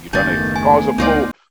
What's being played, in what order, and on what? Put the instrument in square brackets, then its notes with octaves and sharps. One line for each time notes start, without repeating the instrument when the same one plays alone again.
[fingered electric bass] F#1 C#4 [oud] D#2 G#4 [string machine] A3 B3 [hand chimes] G6 A6
[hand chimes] G#5
[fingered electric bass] C#2 [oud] D#4 F4 D5